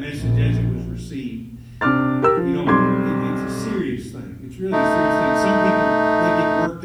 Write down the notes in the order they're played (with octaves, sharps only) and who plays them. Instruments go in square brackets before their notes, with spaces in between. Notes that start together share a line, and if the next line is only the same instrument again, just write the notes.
[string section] A#1
[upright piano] C3 D4 D6 F6 A6
G4 A#4 E6
F3
B1 G3 C4 C6 D6 G#6
[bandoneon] A3 D#4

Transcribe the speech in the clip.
message as it was received you know, it, it's a serious thing. It's really a serious thing. Some people, they get worked